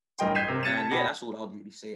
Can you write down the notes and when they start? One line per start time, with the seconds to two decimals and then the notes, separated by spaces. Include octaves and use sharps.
0.19 A1 G2 A#4 D#5 G5 C6
0.35 G6 G#6 B6 C7 D#7 E7
0.48 C3 A#4 C5
0.63 G#6 A6 C#7 D#7 E7
0.77 A5
0.91 B2 G4 B5 A#6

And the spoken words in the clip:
and yeah, that's all I'd really say.